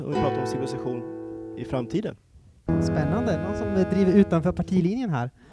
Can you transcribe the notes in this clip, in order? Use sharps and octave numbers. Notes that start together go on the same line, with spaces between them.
A2 F#4 A4 B4
E2 G2 E3 G#3